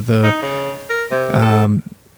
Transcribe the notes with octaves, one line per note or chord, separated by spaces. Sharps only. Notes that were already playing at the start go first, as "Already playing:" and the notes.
D#4
C#3
A#4
C3
A4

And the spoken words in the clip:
the um,